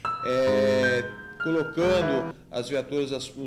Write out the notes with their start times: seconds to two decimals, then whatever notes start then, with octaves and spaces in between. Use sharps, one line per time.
0.05 E6
0.47 G#2
0.83 G6
1.40 F6
1.81 E1
2.01 E3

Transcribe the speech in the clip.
é, colocando as viaturas, as,